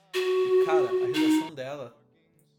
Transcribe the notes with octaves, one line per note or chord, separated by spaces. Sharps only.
F#4
D#4